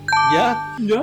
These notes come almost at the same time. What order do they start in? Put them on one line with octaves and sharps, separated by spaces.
G6 A5 D6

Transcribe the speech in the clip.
¿Ya? ¿Ya?